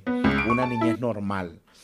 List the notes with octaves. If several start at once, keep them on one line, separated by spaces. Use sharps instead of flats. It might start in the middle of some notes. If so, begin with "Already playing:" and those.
B3
C#2
D7
C#6
A5
E4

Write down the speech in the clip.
una niñez normal.